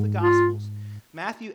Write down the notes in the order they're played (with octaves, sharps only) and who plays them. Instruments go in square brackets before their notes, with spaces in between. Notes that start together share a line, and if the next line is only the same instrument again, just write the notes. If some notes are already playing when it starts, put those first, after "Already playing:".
Already playing: [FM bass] G#2
[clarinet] F4